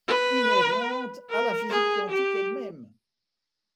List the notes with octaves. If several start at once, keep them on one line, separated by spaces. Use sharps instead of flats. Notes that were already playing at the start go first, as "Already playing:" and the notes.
B4
A#4
G#4
G4